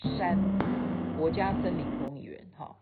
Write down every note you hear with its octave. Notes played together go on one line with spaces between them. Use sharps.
D1 D3 A3 C4
D1 G3
F#2 F3 B3
E1 C2 B2
F1 D3 A3 B3